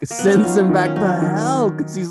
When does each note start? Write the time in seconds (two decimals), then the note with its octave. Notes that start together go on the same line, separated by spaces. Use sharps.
0.11 A#3
0.19 B3
0.27 C#4
0.36 D#4
0.43 F#3 F4
0.69 D#3
0.85 C#4
0.96 F#3 D#4
1.22 D#3